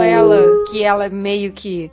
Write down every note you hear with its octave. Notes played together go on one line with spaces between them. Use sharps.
A#4
G#4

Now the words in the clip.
ela, que ela meio que.